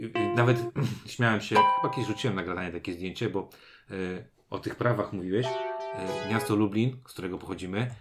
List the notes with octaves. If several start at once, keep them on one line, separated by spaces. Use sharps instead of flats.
F4
C5 G5 B5
F#4 G4 E5 A5
G4
G#4 B4 G#5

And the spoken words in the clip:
i nawet śmiałem się, chyba kiedyś rzuciłem na gradanie takie zdjęcie, bo y, o tych prawach mówiłeś, y, miasto Lublin, z którego pochodzimy,